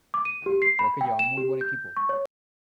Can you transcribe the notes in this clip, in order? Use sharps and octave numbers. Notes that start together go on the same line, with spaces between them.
D6
D#7
G4
C7
B5
G5
E7
G4
G6
C#6
C#5